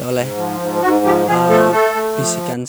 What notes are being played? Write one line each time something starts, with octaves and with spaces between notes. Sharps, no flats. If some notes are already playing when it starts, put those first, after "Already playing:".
G#2
F3
G#2
G#2 F#4
F3 G4
F3 G#4
A3 A4
A3 A4
A3
F3